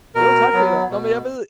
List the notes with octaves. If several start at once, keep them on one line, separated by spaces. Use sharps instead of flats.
B2 A#4
F#3 B3
B2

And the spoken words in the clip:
Jo, tak Peter. Nå, men jeg ved...